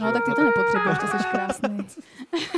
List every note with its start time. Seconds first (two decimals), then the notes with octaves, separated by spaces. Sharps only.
0.03 A#4
0.39 A#4
0.75 G#4
0.87 F#4
0.99 G#4
1.12 F#4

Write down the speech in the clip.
no, jo? tak ty to nepotřebuješ, ty jsi krásný.